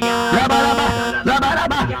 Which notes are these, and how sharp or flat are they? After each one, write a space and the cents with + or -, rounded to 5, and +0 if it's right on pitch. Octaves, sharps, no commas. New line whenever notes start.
A#3 +15
A#3 +15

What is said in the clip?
yabalaba yabalaba